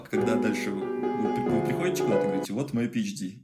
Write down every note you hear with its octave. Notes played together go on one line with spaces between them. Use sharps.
G4
B1 B2 G3 B3 G#4
G4
G#4
G#4
D2 D3 F3 G#4
G#4
B4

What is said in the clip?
Когда дальше вы, вы приходите куда-то и говорите, вот мое PhD.